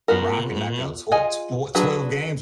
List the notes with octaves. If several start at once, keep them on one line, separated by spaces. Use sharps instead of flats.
B3 F4 F#4 A#4
F4 G#4 D#5 F#5 G#5
F#3 D4 F#4 G#4 B4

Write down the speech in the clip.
Mm-hmm, Bro, I can knock mm-hmm. out tw- 12 games